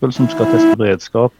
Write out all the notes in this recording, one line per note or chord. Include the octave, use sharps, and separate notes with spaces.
E4